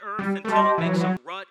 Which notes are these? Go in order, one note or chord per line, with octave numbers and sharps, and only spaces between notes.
G3
A3
G3 G4 D#5 A5 C6
E3
F#3
E3
F#3